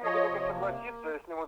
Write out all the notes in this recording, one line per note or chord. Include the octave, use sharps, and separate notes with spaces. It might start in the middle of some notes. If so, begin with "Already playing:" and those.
F3 C#5 D#5
C3
A#3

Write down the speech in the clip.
могу только согласиться, если мы